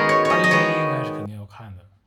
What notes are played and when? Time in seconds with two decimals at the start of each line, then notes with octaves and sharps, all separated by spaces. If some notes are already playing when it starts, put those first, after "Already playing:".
Already playing: D#3 G#3 B3 F#4 G#4 A#4
0.09 C#5
0.25 C#5
0.30 D#5
0.44 D#5
0.51 D#3 G#3 B3 C#5